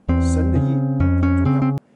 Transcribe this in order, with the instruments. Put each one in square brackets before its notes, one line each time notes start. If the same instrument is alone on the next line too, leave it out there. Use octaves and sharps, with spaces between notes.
[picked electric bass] E2 C4
C#3
F2 C#4
C#4
C#3 C4
C4